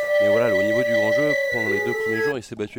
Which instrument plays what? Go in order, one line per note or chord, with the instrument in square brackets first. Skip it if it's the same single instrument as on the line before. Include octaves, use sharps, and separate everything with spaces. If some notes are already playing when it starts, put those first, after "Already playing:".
Already playing: [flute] D5 [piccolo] B6
[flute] C#5
D5
C#5
B4
F#4
G#4
A4
[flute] A4 [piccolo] G#6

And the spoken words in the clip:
Mais voilà, au niveau du grand jeu, pendant les deux premiers jours, il s'est battu